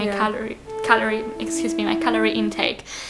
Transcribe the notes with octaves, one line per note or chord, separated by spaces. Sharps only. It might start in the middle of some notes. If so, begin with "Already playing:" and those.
A4
E4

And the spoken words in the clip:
my yeah. calorie calorie excuse me my calorie intake